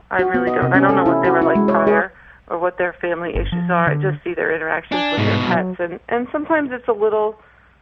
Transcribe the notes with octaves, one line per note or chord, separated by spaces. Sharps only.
F#4
B3
D#5
C3
C#4
A4
E4
F#4
E4
G#3
C#5
G#4
G1
F3
D3
D4 G#5
C2 G#2 B2
F#3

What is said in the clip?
I really don't. I don't know what they were like prior or what their family issues are. I just see their interactions with their pets, and and sometimes it's a little